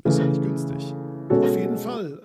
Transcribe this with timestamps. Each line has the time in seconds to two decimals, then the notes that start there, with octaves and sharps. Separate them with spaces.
0.05 C#3 E3 A3
1.30 B2 G#3 C#4 F#4 A4